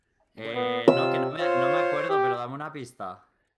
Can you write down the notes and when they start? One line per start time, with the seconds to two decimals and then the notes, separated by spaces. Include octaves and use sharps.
0.55 B3
0.88 C3 F4 E6
1.40 F4 C5 C#5
2.10 G4